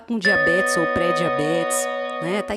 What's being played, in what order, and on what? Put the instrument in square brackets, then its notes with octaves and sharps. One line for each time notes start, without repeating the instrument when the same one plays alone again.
[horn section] B3 C#5 D#5 [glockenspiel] A6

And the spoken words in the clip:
com diabetes ou pré-diabetes né? Tá